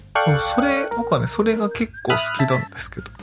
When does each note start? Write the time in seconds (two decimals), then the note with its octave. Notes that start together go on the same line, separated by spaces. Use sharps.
0.15 A4 D5 F5 G5 C#6 F#6
0.91 A#4
2.10 E5 B5 D#6 F6 F#6
2.39 E5 A5 B6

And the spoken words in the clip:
そう、それ、僕はね、それが結構好きなんですけど